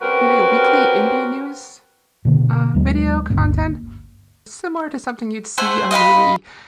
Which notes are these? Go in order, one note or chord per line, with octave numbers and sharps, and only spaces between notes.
G3 C4 C#4 F#4 A#4 B4
B2 D3 A#3
D#2 F#3 G#3 B3
G1 D2 G2 A#3
A3 C5 F#5 G#5
D#5 F5 F#5 B5